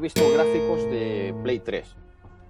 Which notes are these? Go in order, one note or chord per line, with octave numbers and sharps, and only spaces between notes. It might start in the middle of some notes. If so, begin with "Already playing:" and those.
A2 A#4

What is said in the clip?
visto gráficos de Play 3,